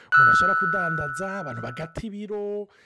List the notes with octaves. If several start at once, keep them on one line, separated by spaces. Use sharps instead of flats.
E6 F#6